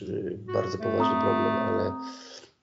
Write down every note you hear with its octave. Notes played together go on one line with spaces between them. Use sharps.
F#4
A3
C4 A#5 D#6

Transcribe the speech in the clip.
y, bardzo poważny problem, ale